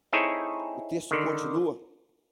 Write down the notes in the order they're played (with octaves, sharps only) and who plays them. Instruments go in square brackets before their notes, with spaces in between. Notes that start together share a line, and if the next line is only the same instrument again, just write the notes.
[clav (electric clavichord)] C4 D#4 E4 G#4 A4 C#5
D3 D#3